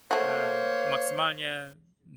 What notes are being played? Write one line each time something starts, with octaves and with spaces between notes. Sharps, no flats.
A3 A#3 F#4 C5 C#5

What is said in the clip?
e, maksymalnie